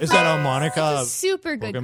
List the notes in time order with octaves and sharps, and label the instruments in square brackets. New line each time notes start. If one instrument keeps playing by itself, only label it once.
[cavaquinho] C5 D#5 F#5 B5